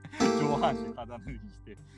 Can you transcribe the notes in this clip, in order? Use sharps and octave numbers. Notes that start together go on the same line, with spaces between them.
A3 A#3 E4 G4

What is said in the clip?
上半身肌脱ぎして、